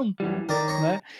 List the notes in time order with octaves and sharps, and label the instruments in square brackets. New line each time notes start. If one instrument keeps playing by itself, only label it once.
[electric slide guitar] F#2 E3 G3
[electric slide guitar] D#3 [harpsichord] A#4 D5 A#5
[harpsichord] C#5 A#5 C#6